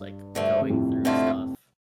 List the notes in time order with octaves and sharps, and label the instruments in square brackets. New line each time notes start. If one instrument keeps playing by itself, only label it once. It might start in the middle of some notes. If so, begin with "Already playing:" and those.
Already playing: [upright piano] G2
[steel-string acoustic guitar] D2 D3 A3 [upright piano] G2
[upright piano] C3
F2 A2
[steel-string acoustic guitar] F2 D3 A3 F4